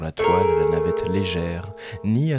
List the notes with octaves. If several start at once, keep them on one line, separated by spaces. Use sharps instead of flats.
A3 G#4 A#4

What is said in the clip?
la toile la navette légère, ni à